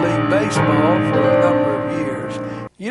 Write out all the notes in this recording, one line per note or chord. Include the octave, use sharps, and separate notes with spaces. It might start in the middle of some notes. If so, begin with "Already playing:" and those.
Already playing: A#1 G#2 D#3 D4
A#1 G#2 D#3
C4
D4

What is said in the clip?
League Baseball for a number of years. You